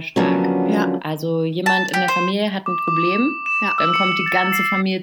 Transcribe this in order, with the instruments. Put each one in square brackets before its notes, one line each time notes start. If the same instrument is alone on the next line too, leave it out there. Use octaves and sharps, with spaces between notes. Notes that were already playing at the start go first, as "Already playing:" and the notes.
[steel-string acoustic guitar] D3 F3 F#3 A#3 B3 C#4
[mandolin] A5
G4
C5
[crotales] D6
D6
E7
E6
C#7
A6
C7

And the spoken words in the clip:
stark. Ja, Also jemand in der Familie hat ein Problem, ja, dann kommt die ganze Familie